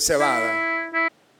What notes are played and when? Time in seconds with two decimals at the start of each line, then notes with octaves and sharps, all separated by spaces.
0.20 E4
0.94 E4